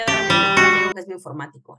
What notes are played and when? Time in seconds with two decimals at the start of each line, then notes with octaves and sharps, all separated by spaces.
0.08 G4
0.30 G3
0.57 F#4